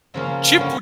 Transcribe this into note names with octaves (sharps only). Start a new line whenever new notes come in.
C#3 F3 A#3 C#4 E5
D3 G3 A#3 C#4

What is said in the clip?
o tipo